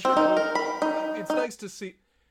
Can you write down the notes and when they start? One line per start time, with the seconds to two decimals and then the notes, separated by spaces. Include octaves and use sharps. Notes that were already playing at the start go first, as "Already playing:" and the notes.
0.05 C4
0.17 D#4
0.37 A#4
0.55 B5
0.82 D#4
1.30 D#4